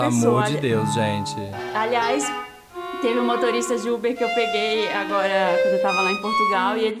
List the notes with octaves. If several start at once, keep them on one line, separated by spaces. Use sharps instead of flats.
D4 E4
D3 G#3 A5
A#2
G#4
B3
F4 F#4
F5
D#4
D5
C5
D#6
C#6
B3